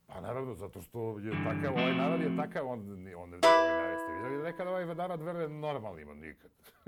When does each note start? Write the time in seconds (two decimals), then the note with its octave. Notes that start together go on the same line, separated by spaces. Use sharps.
1.32 G2 D3 E3
1.76 F3 A3 C4 F#4 E5
3.43 E4 B4 B5 D6